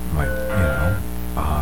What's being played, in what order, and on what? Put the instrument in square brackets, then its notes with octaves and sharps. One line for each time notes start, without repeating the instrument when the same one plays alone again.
[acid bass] A3 [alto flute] C5 [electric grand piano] F#6
[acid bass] F1 [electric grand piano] E2 G2 [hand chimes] E5 F6 F#6